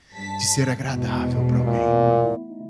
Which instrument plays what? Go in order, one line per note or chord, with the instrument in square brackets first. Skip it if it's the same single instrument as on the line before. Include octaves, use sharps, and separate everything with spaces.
[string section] G2 A5 B6
E2 G#2 B2
[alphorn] A#2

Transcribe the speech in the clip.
de ser agradável para alguém.